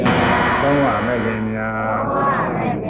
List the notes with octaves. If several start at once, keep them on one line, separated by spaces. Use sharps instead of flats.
C2 F#2 B2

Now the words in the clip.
သုံးဝမဂ္ဂင်များ